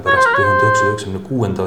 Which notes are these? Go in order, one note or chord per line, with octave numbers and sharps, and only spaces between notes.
C#5
C5
A#4
C#5
C5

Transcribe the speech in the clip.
pärast tuhande üheksasaja üheksakümne kuuenda